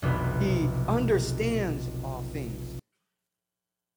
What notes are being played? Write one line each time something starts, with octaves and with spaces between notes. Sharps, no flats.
F1 B1 B2 B3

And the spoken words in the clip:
He understands all things.